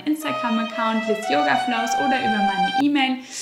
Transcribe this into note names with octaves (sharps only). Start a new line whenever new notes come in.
D#5
E5
F#5
G5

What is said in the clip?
Instagram-Account Liz Yoga Flows oder über meine E-Mail,